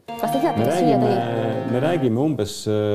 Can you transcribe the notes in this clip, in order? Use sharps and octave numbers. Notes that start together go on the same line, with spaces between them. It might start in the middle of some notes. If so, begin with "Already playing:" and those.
A#3 F5
D#3
G5
A#3
G3 F5
G3
G3
C3
C3
C3
C3
C3
D#3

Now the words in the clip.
kas te teate, kes siia tõi? me räägime umbes,